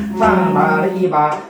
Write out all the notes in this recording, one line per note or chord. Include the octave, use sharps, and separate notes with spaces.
F#3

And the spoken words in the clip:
上打了一把。